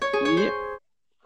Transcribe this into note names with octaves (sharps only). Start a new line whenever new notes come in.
C#5
G#4
C#5
C5